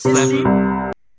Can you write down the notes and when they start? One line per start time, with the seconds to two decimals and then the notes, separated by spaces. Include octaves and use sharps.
0.05 C3
0.45 C2